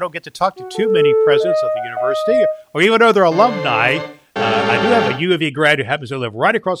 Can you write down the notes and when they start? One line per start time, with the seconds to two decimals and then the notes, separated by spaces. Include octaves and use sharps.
0.56 F#4
0.75 A4
1.40 D#5
1.76 F#5
1.97 D#5
3.31 D3 C5
4.36 G#2 G3 C#4 A4 F5 G5